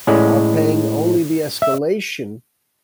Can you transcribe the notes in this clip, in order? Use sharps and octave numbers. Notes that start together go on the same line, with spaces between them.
A2 G#3 C#4 D5
E5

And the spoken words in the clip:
are paying only the escalation